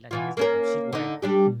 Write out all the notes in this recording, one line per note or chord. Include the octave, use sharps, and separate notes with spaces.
B2 E3 F4
A#3 C#4 A#4
D3 D#4
G3 D4 G4